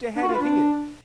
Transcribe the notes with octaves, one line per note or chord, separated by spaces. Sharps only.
D4
F#4
F4
B4
D4